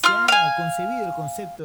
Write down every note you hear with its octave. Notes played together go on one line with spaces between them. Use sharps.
F4 F6
F5 G#5